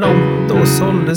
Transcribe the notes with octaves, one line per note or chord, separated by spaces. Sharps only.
E2 C#3 F#3 B4
E2 C#3 F#3